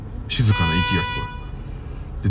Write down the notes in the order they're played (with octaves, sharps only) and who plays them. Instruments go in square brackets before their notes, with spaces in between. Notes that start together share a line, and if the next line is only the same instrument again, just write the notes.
[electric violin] B4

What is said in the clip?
う静かな息が聞こえる。